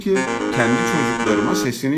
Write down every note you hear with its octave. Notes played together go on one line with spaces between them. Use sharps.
C3
A#2
G#2
A#2
A#2
G#2